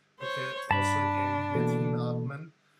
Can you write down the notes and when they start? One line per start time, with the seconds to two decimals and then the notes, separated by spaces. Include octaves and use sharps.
0.20 C5 C#5
0.71 G2 D4 A5 B5
1.55 B2 E3 A#3 A4